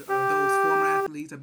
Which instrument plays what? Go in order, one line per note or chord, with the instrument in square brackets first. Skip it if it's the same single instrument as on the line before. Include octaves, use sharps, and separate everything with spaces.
[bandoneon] G4